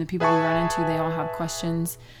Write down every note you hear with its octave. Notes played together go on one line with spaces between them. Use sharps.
G#4 B4 E5 G#5 A5 C#6